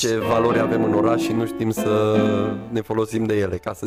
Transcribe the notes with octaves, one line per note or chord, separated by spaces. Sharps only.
E2 A#3 A#4 C5 C#5
E3 F#3 B3 C4 D#4 G4
C#4 F4
A3 F4 B4 C5
G3 A3 C4 F4 G4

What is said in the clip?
ce valori avem în oraș și nu știm să ne folosim de ele, ca să